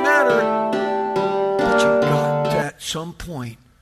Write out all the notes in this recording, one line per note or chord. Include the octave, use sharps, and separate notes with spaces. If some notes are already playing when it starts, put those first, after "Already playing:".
Already playing: E4 G4 D5
A3
D4 G4
G3
A#3 D4
D3
A3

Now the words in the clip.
matter. But you got to, at some point,